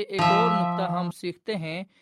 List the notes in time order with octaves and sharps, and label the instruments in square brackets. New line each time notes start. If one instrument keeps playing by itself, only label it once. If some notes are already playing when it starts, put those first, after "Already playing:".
[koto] F3 E5 [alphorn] F4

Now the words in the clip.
ایک اور نقطہ ہم سیکھتے ہیں